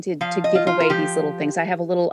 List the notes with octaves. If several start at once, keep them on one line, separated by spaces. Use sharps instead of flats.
F3 F5
D#5
F4
F4
A#4
F3 G4